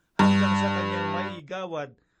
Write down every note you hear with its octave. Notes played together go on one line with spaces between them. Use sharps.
G2